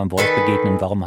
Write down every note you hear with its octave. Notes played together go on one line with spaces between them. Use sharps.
D#3 A4 B4 G#5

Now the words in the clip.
einem Wolf begegnen, warum